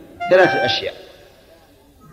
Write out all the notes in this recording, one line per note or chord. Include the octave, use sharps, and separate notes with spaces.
F5
G4
G5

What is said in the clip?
ثلاثة أشياء.